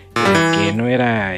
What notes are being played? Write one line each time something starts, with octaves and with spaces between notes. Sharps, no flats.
A#2
G3
E3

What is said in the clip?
el que no era